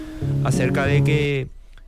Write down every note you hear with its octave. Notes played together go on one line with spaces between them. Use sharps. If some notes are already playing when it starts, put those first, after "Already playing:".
Already playing: D#4
C#2
C#3 F#3
C#2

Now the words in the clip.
acerca de que